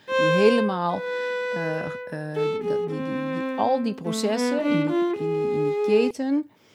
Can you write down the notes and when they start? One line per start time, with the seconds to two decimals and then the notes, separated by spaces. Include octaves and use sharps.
0.10 C5
0.94 B4
2.36 A4
2.64 G#4
2.92 C4
4.05 A3
4.34 B3
4.62 D4
4.91 F4
5.18 G#4